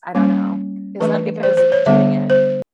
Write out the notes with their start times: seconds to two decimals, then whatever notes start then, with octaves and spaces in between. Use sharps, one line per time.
0.15 G3 A#3 C#4
1.00 E3 A3 D4 B4
1.43 C5
1.57 C5
1.72 C#5
1.86 D3 G3 B3 D4 E5
2.30 C5